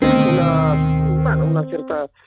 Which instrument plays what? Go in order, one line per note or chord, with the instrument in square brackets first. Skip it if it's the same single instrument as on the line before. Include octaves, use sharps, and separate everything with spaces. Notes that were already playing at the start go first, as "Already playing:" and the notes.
[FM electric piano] D2 B2 C7 [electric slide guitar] D#3 D#5 [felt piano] C4